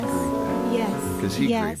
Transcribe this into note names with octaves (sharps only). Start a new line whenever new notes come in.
B2 B3 C#4
A3 B3
F#3 A#3 D4
C#3 F#3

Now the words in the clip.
should grieve that. Yes. Because he Yes.